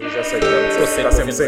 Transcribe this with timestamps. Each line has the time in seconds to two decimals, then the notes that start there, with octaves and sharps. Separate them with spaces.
0.02 D4 D#4
0.42 G4 A4 C#5